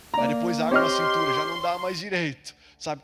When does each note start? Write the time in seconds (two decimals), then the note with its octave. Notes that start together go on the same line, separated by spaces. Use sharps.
0.14 A#3 D5 A#5
0.71 C4 G4 C#5 D#5 C6 F6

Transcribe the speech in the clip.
Aí depois água na cintura, já não dá mais direito, sabe?